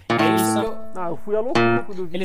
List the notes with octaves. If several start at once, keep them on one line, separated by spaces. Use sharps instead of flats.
A#2
A2
A#2